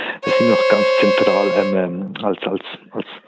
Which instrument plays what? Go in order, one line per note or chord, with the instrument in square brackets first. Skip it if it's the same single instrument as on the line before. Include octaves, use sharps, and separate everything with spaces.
[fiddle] C5 C#5